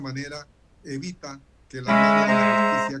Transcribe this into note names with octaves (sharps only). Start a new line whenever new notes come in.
G#3 C#4 E5 B5
C5 E5 A#5